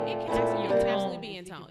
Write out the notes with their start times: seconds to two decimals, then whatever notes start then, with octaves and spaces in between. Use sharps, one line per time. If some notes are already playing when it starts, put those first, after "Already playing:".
Already playing: A#2 A3 C4
0.28 A#2 A3 C4 E4
0.69 C3 G3 A#3